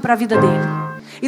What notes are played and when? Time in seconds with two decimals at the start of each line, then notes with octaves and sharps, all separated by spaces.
0.33 G#2 D#3 C5